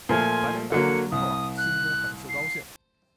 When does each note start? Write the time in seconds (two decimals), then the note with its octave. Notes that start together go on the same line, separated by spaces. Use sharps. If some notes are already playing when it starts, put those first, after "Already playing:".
0.09 A#2 F3 A3 G#5
0.72 D3 F#3 A#3 C#7
1.12 C2 D#6
1.58 F#6
2.29 C7